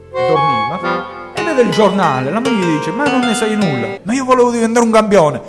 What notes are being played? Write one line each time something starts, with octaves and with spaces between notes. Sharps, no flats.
F#4 C5
G#5 C#6
F3 G3 B3
G#3
B5
D#5
A#3
C5
B3
F5
G3